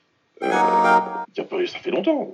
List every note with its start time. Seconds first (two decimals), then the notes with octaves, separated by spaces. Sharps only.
0.42 G5
0.51 F#3 A#3 D#4 F#5 G#5
0.84 F5 G5